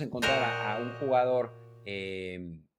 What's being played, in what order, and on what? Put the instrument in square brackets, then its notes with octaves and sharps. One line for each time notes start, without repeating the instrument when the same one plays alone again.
[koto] A#2 F#4 A#4 C5 D#5